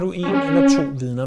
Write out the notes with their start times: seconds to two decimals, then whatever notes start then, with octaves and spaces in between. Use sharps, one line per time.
0.23 C#4
0.28 G3
0.33 C#4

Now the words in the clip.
du en eller to vidner